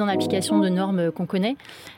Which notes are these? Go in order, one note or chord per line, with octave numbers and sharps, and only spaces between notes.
G#2 E3 B3 D#4 F#4
D#4